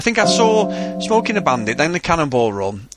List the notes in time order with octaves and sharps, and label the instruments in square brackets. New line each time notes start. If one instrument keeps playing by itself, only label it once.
[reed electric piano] F#3 G3 D4 C5 E5 F5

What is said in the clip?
think I saw Smokey and the Bandit, then the Cannonball Run,